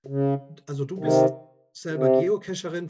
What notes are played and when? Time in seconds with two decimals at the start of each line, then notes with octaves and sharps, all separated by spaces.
0.06 C#3
0.98 C3 D#3
1.92 C3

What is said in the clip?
Also du bist selber Geocacherin.